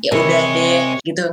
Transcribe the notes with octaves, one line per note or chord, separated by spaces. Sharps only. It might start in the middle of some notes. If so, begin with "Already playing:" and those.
C3 G#4 A#4 C#5 D#5 B5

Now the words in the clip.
ya udah deh gitu.